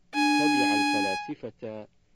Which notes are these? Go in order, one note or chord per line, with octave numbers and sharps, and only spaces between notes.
D4 G#5